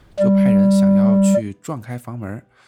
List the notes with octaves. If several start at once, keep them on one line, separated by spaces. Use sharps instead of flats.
G3